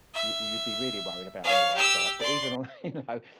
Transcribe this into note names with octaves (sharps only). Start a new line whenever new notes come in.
E5
C#5 F5
G4 E6
D5 C6